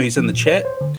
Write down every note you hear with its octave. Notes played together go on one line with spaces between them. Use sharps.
F3
A#2
C#5
C5
D3